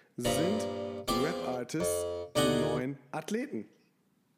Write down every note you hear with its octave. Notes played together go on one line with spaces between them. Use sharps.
G2 A#2 F3 A#5 B5
E2 F3 C4 E5 C6 D6
F2
D#2 D3 D5 D#5 F#5 G#5